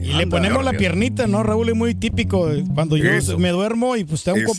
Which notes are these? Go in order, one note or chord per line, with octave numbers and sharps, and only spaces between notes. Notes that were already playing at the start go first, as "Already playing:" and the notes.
Already playing: F2
G#2
F#2
A#2
G#2
A#2
F#2
F2
F#2
F#2
G#2
B2
F#3
C#3
D#3
C#3
F#2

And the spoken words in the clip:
Y le ponemos la piernita, ¿no, Raúl? Es muy típico. eh, Cuando yo Eso. me duermo y pues está un Exacto.